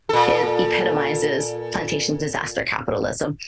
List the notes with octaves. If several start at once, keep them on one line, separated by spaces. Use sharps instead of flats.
A#2 A4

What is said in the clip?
it epitomizes plantation disaster capitalism.